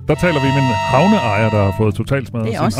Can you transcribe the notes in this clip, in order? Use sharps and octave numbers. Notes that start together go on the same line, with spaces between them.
E5 A#5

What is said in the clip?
Der taler vi med en havneejer, der har fået totalt smadret Det er sin også